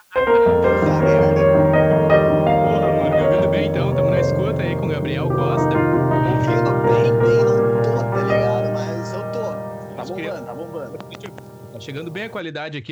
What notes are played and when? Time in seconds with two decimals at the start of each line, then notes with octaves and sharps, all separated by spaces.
0.16 C5
0.27 A#3 A#4
0.46 F2
0.63 G3 C5
0.82 D#3
1.00 A#3 C#5
1.18 F2
1.36 G3 C#5
1.55 D#3
1.73 A#3 D#5
1.91 F2
2.10 G3 D#5
2.28 D#3
2.46 A#3 F5
2.64 F2
2.83 G3 D#5
3.01 D#3
3.12 D#5
3.19 A#3 C#5
3.38 F2
3.56 D#3
3.74 C3
3.92 A#3 C#5
4.10 F2
4.16 C5
4.29 D#3
4.47 C3
4.65 A#3
4.83 F2
5.02 D#3
5.20 C3
5.30 G4
5.38 A#3 F4
5.57 F2 D#4
5.74 D#3 F4
5.93 C3 F4
6.11 A#2 D#4
6.29 A#2
6.47 A#3 F4
6.66 G3
6.84 A#2 A#4
7.02 A#2
7.20 A#3 A#4
7.39 G3
7.57 A#2
7.75 A#2
7.94 A#3
8.12 G3
8.30 A#2 D#5